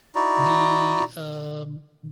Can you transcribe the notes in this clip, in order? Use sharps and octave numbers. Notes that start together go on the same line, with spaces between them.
D#4 E4 F#4 D5